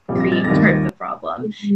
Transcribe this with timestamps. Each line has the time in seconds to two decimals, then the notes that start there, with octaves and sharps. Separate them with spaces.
0.08 A#1 A#2 G3 C4
0.20 A#6
0.32 A6
0.44 D#2 D#3 G3 A#6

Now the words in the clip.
create more of the problem mm-hmm.